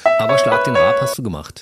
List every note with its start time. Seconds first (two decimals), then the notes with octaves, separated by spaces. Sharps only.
0.06 E5
0.29 C#5
0.52 B4
0.75 C#5